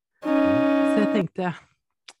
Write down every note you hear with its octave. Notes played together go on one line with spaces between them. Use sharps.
C#4 D#4